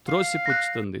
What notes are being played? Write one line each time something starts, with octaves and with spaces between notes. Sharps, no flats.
F5
F#6 A#6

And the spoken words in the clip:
త్రోసిపుచ్చుతుంది